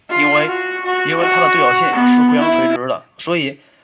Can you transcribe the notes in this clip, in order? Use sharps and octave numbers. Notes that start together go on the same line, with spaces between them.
F4
F#4
F#4
F#4
B3
E4